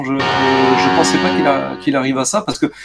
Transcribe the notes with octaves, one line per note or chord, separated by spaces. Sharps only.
F#4 A#4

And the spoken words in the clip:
Je je pensais pas qu'il, a, qu'il arrive à ça parce que